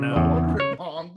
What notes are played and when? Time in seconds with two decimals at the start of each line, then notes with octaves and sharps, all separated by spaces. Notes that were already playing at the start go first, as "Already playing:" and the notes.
Already playing: C#3
0.16 E2
0.60 C#5